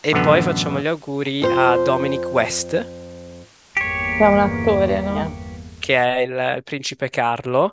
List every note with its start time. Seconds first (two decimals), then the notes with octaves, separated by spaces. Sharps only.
0.13 A1 F#2 D3 B3
1.42 F2 C5
3.77 G1 E2 A#3 G4 C#5